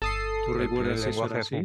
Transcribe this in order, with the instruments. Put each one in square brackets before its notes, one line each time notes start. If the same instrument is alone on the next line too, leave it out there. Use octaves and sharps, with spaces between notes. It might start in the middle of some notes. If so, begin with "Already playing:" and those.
[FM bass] G1 [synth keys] A4 D#6 C7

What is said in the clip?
¿Tú El primer recuerdas eso era lenguaje así?